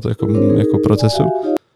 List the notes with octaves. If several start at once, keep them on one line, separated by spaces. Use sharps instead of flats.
E4 G#4 A#4
C4 D4 G#4 A#4 C5 C#5
D#4 G#4 A#4
D5 G#5
F#4 G4 E5 F5 G#5
D#4 F4 G4 C#5 D#5 F5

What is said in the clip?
to jako, jako procesu.